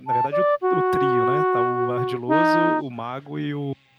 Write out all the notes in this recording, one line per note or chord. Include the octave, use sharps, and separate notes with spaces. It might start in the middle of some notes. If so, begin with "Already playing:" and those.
A5
D5
F#4
D#4